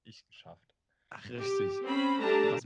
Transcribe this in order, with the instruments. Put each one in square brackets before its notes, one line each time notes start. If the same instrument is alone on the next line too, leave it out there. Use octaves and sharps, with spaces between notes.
[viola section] G4
C4 C#4 B5
G3 A3 D4 G4 A5 A#5